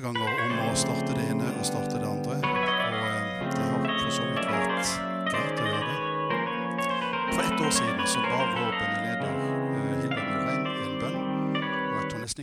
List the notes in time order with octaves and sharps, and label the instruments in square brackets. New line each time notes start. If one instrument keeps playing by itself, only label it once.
[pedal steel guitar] B4
C5
C#5
C#3 F3 A3 C4 C5 D5
D3 G3 B3
F#3 B4 C#5
B3
B4 C#5
E5
C#5 D#5
D5 E5
D#5 F5
C#3 F3 A3 C4
E5
C#5 D#5
F#3 A#3 C#4 D5 E5
B4
G#4 A#4
C#5
C5 D5
F5
D5 E5
D#5
D#3 G#3 C#4 C5 D5
D5
D#5
C5 D5
B4 C#5
F3 A#3 C#4 A#4 C5
B4 C#5
C#5
C5
B4
A#4 C5
F#3 A3 C4 A#4
A4 B4
A4 B4
A#4 C5
C#5
D5
B4 C#5
B4
F#3 A#3 C#4 A#4 C5
A#4 C5
A4 B4
D#5 F5
C#3 E3 G#3 C4
F5
D#3 G3 C4 D5 E5
C5 D5
D#3 G3 C4
D5
B4 C#5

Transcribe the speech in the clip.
ganger om å starte det ene og starte det andre. Og eh, det har for så vidt vært greit å gjøre det. For ett år siden så ba vår bønneleder eh, Hilbert Norheim en bønn. Og Jeg tror nesten